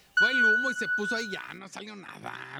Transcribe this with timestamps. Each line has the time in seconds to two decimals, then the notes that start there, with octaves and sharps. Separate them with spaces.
0.17 F#6